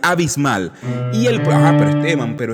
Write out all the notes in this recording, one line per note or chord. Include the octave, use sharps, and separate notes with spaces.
B2
D3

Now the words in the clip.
abismal. Y el, ah, pero Esteban, pero